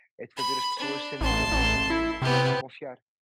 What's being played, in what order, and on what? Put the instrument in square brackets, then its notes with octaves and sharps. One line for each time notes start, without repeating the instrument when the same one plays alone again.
[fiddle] B5
D4
[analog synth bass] A1 [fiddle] A5 C6
[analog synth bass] A1
E4
[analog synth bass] C3 [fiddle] B3 G4